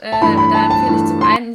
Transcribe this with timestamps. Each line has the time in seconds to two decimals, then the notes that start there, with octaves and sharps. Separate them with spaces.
0.12 A5
0.21 G2 E3 A3 B5
0.37 B5
0.54 A5
0.70 A5
0.88 G2 E3 A3
1.21 C6